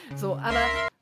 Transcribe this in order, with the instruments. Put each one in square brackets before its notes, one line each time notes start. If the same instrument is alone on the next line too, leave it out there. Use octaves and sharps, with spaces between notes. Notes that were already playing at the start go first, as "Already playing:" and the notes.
[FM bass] C#3
[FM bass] C#2 [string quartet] A#4 E5 C6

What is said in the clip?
So, aber